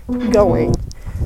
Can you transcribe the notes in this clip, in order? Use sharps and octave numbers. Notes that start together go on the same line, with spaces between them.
B3
B3
A#2